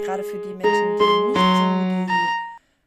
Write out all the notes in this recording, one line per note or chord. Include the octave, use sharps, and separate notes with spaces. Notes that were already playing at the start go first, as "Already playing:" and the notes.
Already playing: G#3
G#3 A#5
G#3 C6
F#3 C6
A#5